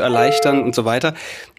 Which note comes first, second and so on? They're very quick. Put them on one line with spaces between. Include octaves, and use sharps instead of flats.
A5 F5 A4